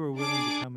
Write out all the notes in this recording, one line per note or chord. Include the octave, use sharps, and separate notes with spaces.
D4 G#4 D6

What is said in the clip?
were willing to come